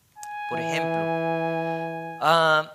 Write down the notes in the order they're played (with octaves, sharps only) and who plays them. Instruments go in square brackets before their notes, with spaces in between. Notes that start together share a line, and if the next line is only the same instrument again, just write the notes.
[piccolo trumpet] G#5
[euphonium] E3